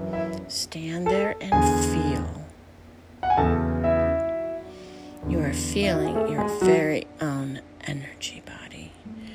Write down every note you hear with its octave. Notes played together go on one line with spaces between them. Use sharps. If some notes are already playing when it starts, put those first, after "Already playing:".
Already playing: F#2 E3
E4 E5
A4 A5
E2 D3 G#4 G#5
F#5
G#5
E2 C#3 E3 A4 A5
E4 E5
E2 D3
E4
F#4
G#4
A3 A4
G#3 G#4
F#3 F#4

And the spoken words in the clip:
Stand there and feel. You are feeling your very own energy body,